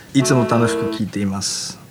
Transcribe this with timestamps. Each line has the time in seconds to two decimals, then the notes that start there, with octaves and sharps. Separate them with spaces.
0.19 A3 F#4 E5
0.59 E4 A#4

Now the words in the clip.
いつも楽しく聞いています。